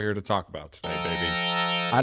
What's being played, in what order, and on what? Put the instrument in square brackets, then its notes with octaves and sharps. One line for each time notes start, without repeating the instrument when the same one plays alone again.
[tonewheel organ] F3 A4 D#5 G5 A#5 E6